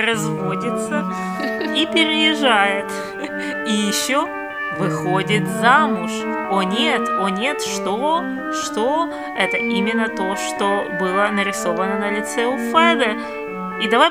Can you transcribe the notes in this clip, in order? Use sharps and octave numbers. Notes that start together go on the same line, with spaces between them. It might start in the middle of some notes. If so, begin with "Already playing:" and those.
D#3
F#3
A3
F#3
F#4
A3
D#4
A3
A3
D4
A4
G3
G3
D4
A4
D4
D4
G4
D5
D#3
D#3
F#3
A3
A3
A4
D#4
F#4
A#3
D#5
F#4
A4
G3
G3
C4
D#4
D4
D4
F#4
A#4
A#3
C5
D#4
F#4
D4
D4
G4
D5
A3
A4
D4
F#4
A#3
A#3
D4
A4
F#3
A4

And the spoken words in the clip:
разводится и переезжает. И еще выходит замуж. О нет, о нет, что? что это именно то, что было нарисовано на лице у Феды. И давай